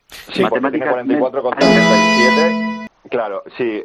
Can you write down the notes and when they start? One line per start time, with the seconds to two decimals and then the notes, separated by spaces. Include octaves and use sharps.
1.61 F3 A3 E4 G#4 B4 E5 B5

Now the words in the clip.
sí porque tiene 44 contra 37 Claro, sí.